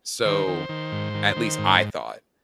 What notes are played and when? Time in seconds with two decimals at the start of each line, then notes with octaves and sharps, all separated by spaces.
0.25 D#3 C5
0.47 D#3
0.69 D#3
0.92 G#2
1.15 D#3
1.36 D#3
1.58 G#2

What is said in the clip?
So at least I thought